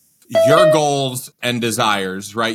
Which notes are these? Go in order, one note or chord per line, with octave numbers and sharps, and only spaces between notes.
E5
E5
D#5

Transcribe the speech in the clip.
your goals and desires, right?